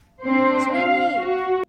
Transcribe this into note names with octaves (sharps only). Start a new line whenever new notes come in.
C4 D4 C5
F5
F#4